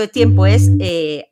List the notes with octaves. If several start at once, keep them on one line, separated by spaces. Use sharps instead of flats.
G2